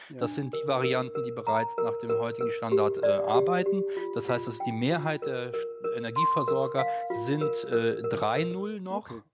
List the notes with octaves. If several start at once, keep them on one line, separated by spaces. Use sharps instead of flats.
D4
A#4
A#4
A#4
A#5
A#4
A#4
A#4
G4
D5
G4
G4
F4
F4
G5
F4
A#4
A#4
A#4
C6
A#4
F5
F4
A#4
A#4
A#4
A#4